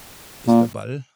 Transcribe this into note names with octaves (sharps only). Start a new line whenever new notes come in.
A#2